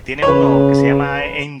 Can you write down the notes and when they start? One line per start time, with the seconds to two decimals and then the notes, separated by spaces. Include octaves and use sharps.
0.22 C#5
0.27 C#3 B4